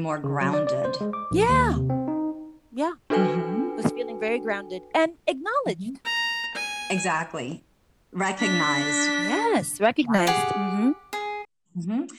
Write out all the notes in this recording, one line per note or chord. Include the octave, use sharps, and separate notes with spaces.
C#3
F#3
D5
D5
C5
G#3
D6
A#1
D#2
C3
C4
D#4
D4 F#4 A4 B4 G5 G#5
A#5
G#5
D4 B6
G4 G#4 F#5
G#4